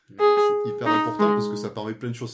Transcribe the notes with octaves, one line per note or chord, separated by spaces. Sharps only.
G#4
D#4
G#3